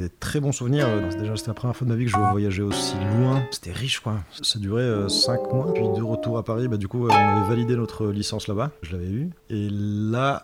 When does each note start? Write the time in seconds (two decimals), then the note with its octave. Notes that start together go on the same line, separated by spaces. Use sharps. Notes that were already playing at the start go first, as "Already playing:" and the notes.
0.79 D#4 E4 C#5
2.14 A2 F#5 C#6
2.71 C3 F#3 C#4 D4
3.32 G#4 A5
4.91 F#2 E3 G#3 A3 D4
5.22 G#2 G3 G4 C5
5.64 F#3 G4 A4
6.05 D4 F4 D#5
6.53 D#4
7.10 A4 G#5 A5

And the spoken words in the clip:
des très bons souvenirs. déjà c'était la première fois de ma vie que je voyageais aussi loin. C'était riche quoi. Ça durait 5 mois. Puis de retour à Paris, bah, du coup on avait validé notre licence là-bas. Je l'avais eu. Là,